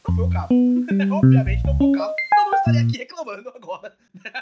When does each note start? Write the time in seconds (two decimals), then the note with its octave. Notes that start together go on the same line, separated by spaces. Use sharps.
0.08 F2
0.51 B3
0.91 G3
1.23 C3
1.46 A#1
1.65 C#2
1.80 C#4
2.00 D#5
2.18 C7
2.32 G#5
2.53 G5
2.66 A#2